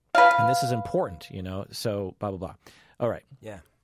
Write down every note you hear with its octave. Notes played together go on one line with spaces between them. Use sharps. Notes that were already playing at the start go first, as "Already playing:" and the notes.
B4 F5